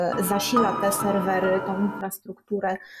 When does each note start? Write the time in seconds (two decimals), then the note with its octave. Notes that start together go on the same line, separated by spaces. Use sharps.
0.12 D2 E6
0.56 C3 E3 D#6
1.00 D2 E6
1.44 C3 E3 F6